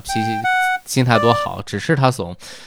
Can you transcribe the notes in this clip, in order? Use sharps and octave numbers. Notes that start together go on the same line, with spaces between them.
G5
F#5
D5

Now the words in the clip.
脾气心态多好，只是他怂。